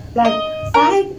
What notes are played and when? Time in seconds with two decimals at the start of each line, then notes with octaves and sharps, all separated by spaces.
0.25 D#5
0.74 A#4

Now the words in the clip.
like five